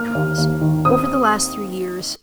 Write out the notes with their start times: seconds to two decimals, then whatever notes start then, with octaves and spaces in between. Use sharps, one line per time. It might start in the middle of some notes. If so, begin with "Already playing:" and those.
Already playing: A#3 F6
0.15 D#2
0.38 D#2
0.61 D#3
0.85 C4 D#6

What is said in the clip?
draws over the last three years,